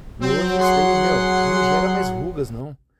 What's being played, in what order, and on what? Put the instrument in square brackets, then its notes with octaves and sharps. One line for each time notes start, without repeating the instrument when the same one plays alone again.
[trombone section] F#3 [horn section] C4
[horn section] G#4 F#5 C6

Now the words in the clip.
E hoje isso daí, meu, não me gera mais rugas, não.